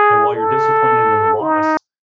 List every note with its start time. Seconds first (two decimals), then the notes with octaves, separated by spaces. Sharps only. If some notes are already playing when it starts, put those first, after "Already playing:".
Already playing: G#4
0.35 A4
1.41 D#4